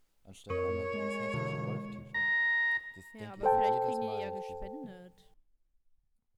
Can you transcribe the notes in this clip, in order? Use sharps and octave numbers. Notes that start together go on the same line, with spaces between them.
F2 A#4 C#5 C#6
G#3
B2 D3 E3
A#5
A4 C5 G5 A5